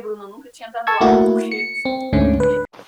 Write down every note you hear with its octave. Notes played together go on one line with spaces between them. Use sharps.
A5 C#6 E6 G#6
A3 A#3 E4 F#4
C#7
C4
D2 G#2 D3 A3 C#4
B4